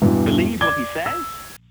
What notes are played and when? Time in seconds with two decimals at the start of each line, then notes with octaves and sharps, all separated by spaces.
0.02 E2 G2 B2 E3
0.61 D5 D6 G#6 G7
1.06 E6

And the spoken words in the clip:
believe what he says,